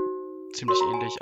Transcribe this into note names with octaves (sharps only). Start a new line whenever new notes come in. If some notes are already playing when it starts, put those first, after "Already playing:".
Already playing: D#4 F#4 C5
F#4 A#4 C#5 C6
A#5
G#5